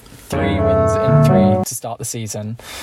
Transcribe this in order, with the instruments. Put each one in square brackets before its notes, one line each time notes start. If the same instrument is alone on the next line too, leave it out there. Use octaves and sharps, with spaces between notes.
[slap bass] E2 G2 [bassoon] C#3
[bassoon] A3
[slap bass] D2 A#2 D3
[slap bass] G2 G3 [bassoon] F#3